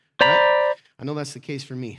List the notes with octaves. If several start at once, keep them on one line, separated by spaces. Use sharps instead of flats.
C5 D5 A#5 B5